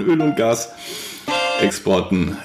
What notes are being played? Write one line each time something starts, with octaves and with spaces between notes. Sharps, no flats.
F5
D4 C5 F5